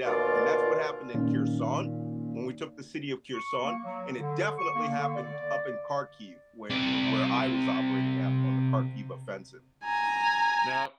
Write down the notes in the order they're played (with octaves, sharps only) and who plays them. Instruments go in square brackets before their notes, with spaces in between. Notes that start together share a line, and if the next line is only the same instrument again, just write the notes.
[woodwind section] D#2 B2 F4 D5
[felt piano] A#2 D#3 C#4
[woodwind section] C#6
A#3
F#3
D3
C#6
A#3
D3
D5
[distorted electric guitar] C3 D5
[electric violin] G#5 A#5